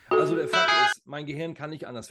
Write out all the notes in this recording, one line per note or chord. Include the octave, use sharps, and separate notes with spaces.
F#4 A4
E4 F#6 G6 F#7
G#4 G#6 C7